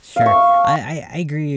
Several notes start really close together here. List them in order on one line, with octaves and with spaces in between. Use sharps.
F5 E5 C#6